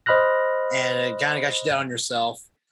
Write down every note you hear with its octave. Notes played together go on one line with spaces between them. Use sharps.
C5 D#5 B5 F6 F#6 A#6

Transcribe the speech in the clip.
and it kind of got you down on yourself.